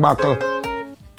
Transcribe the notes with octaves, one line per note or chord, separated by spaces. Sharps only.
C#4 G#4 C5
C5
A#4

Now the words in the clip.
buckle.